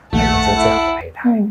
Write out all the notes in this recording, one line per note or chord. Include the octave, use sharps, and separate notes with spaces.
A#1 D#2 A3 F#5 A5
E4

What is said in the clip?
来迎接最好的胚胎，